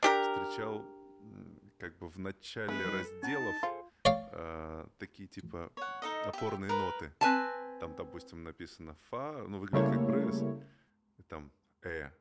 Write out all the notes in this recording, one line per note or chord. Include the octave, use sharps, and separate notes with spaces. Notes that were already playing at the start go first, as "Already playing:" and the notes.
D4 G4 A#4
G#3 A3 B3 B4
F#3 G3 D#4
A4
C#4 F#5 A5 A#5
D#4
F4 G#4 A4 C5
C#5 D5 F5
C#5 F#5
D#4 A4 D#5
G4 E5
A#4 B4
C4 B4 G#5 A5
C#3 G3 A3 A#3 E4 C#5